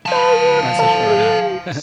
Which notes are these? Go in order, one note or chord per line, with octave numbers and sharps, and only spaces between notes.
F5 A5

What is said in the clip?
Começa a chorar.